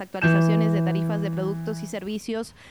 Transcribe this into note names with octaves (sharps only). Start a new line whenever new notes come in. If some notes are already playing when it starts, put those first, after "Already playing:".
E3 G6 E7